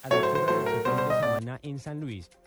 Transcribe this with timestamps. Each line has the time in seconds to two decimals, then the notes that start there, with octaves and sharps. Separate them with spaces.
0.10 A2 F#3 A3 C#5
0.23 C5
0.35 C5
0.48 A2 F#3 A3 C5
0.66 A#4
0.85 B2 G3 C5
0.98 C5
1.10 D#5
1.23 B2 D5